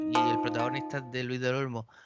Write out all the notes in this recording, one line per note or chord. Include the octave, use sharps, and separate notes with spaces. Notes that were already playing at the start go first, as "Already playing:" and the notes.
Already playing: D#4
F3
F3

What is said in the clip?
y el protagonista de Luis del Olmo